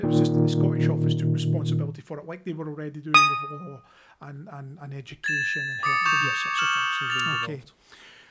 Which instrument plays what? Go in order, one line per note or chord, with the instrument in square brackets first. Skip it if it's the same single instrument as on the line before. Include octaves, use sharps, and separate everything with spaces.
[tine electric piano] A#2 D#3
[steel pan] D#6
[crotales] G#6 A6 E7
D6 D#6 A6 C#7
C#6 D6 G6 E7 F7
F6 E7 F#7
A6 F7